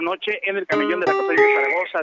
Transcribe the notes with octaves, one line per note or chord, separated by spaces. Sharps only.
G#3
G4
G#4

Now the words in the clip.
noche en el camellón de la Calzada de Zaragoza,